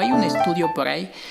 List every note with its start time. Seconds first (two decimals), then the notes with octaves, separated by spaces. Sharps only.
0.02 G5
0.11 C3 A3 D4 A5
0.35 E5
0.40 G5
0.63 A5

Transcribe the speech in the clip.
Hay un estudio por ahí